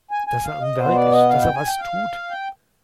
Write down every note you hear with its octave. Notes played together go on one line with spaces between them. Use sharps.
G#5
G#5
F5
D#5
B2 B3 C5
D5
D#5
F5
G5
G#5
G5
F5
G5